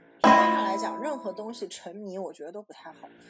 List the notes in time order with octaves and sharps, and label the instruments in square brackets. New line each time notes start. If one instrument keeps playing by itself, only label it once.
[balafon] A3 C#4 [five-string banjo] E4 C5 D#5